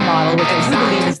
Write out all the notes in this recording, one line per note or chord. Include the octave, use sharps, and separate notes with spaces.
D#3 C4
B2 A3 A#3 A4 D#5 A#5
F3 C4 C#4 G#4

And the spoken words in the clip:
model, which I do believe is